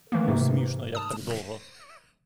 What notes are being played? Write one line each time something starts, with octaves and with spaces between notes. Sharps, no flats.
D#3 E3 A3 A#3
G#2 C3
A5 D#6